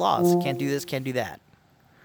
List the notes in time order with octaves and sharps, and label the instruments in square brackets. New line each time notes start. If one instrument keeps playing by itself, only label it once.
[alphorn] F3